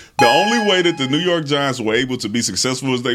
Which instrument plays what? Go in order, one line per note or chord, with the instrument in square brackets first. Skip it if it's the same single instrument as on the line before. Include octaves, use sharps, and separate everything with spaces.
[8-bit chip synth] G#5 G#6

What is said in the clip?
The only way that the New York Giants were able to be successful as they